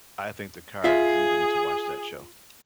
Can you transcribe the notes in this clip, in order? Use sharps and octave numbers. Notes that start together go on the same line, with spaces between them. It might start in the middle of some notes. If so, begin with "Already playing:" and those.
F4 G#4 E5